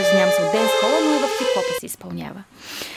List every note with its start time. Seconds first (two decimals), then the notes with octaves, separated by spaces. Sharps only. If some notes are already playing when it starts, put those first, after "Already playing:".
Already playing: G#4 D5
0.56 A4 C5
1.38 B4 C5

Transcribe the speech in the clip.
извинявам се, от денс хола, но и в хип-хопа се изпълнява.